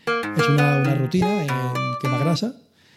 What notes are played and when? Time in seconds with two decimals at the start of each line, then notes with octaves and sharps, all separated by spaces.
0.07 A#3
0.23 G#2
0.39 A#3
0.58 B3
0.84 D#3
1.22 G#4
1.48 B2
1.75 D5
2.04 D4